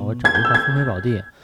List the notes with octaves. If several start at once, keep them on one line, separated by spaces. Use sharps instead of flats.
G#6
G6
E6
G#6